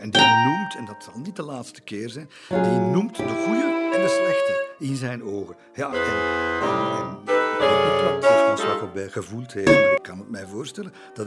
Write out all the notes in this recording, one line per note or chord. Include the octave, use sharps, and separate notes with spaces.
G5 A#5
F#3 F4 G#4
E4 G4
C#5
E2 G#4 B4 C5
A2 C3 G3 D#4 G4
D#4 G4 A4 B4
F#2 C3 C#4 G#4 A4 D5
C#4 E4
G3 A3 D#4 F4 G#4 A4
C#5